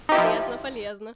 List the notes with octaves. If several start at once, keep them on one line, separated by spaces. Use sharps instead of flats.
F3 D#4 E4 G4